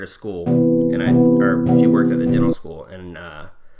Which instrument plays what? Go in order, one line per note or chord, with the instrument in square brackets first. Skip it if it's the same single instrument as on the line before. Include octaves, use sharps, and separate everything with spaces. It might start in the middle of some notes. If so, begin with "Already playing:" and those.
[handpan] C3 E3 B3
C3 E3 B3
C3 E3 B3
C3 E3 B3